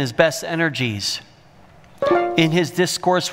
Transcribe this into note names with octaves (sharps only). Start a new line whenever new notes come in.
F4 C#5 D5 F5